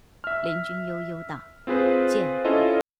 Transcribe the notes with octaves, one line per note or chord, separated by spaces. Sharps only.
E5 F6
C4 F4 G#4 B4 C5
C#4 E4 F4 A4 D#5